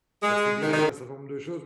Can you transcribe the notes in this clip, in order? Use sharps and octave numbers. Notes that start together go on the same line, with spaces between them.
G#3
D#3
D#3